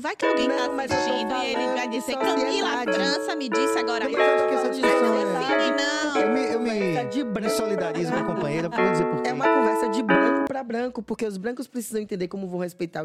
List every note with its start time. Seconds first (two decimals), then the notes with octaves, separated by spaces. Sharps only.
0.23 E4 G#4 B4 D#5
0.89 D#4 F#4 C#5 F#5 A5
1.54 E4 G#4 D#5 A5
2.20 C#4 E4 A4 E5 A5
2.86 D#4 A4 C#5
3.52 E4 A4 C#5
4.17 F#4 A4 D#5 G#5
4.83 E4 G#4 B4 D#5
5.49 D#4 G#4 C#5 E5
6.15 D#4 A4 C#5 F#5
6.80 G#4 B4 D#5
7.46 D#4 A4 E5
8.12 A3 E4 G#4
8.77 B3 F#4 A4 D#5 A5
9.43 E4 A4 E5 A5
10.09 C#4 E4 G#4 C#5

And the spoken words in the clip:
Vai que alguém Não, tá eu tô assistindo e ele vai dizer Camila. França me disse agora Não, mas eu acho que essa falando de discussão é- sociedade, Não. porque Eu é me, eu me, de me solidarizo com a companheira, vou dizer por quê. É uma conversa de branco pra branco, porque os brancos precisam entender como vão respeitar